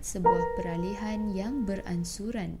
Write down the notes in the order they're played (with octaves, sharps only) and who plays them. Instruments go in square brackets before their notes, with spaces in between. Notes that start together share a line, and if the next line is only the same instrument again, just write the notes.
[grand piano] A#4 B4 A#5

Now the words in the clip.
sebuah peralihan yang beransuran